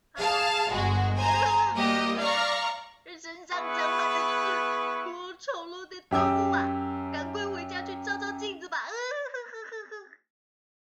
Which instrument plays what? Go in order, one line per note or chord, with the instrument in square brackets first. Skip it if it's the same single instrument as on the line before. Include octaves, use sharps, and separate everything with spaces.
[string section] G#4 F5 A5
G1 G#3 F#4
C5 G#5 A#5
G3 A#3 G4 D#5
D5 F5 A#5 C#6
[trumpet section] B3 E4 G#4 B4 C#6
[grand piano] F#2 G4 E6